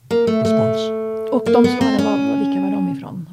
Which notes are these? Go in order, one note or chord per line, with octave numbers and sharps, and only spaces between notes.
A#3
A3
A3
A#3
B3
C4
C#4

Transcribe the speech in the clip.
Respons. Och de svaren, var, vilka var de ifrån?